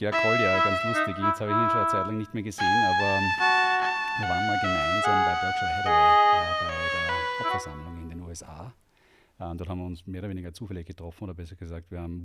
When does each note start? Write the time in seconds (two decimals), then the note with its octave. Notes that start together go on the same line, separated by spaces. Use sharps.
0.12 E4 E5
0.54 E4
0.95 D#4
1.22 E4
1.49 E4
2.59 G#5
3.00 A5
3.40 F#4 A5
3.81 A5
4.23 F#5
4.64 E5
5.04 G#4 F#5
5.86 G#4 D#5
6.69 C#5
7.09 B4
7.44 E4
7.50 F#4